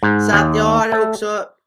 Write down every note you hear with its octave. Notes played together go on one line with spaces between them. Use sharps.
G#2
D#2
A3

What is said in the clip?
Så att jag har också